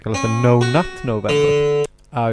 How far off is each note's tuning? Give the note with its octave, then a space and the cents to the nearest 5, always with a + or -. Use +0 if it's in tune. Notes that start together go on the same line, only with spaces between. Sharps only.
C#4 -30
F#4 +10
D3 -15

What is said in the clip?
kallas för No Nut November. Ja